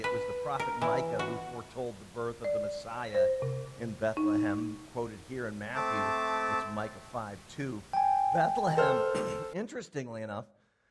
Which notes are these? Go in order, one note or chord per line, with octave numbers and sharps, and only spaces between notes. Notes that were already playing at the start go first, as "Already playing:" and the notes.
B4
A#4
E3
F#4
D5
C5
C3
D#4
A3 C4 A5 D6
G5 G#5
A4 C5 F6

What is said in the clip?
It was the prophet Micah who foretold the birth of the Messiah in Bethlehem, quoted here in Matthew. It's Micah 5 2. Bethlehem, interestingly enough,